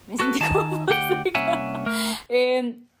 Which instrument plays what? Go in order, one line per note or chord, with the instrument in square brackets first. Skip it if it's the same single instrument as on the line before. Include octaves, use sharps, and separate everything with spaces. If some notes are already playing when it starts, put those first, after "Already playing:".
[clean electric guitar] F#4 A4 B4
D#3 D#4 G#5 A5
D2 G4 F#5 G5
C2 A#3 C#4 E5 F#5 G#5
A3 A#4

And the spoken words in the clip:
Me sentí como eh,